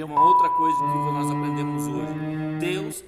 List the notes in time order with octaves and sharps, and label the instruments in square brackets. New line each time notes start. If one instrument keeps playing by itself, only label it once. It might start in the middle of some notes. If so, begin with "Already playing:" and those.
[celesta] B5
[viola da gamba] D3
D#3